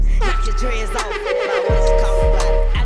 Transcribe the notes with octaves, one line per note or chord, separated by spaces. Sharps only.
E6
G#4
B4 C#5
A#4 C#5 D#5 A#5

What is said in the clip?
Knock your dreads off. My it called about it? I